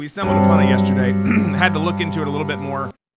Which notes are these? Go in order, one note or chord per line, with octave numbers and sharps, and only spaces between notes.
G2 F#3 G3 C4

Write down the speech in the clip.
We stumbled upon it yesterday, had to look into it a little bit more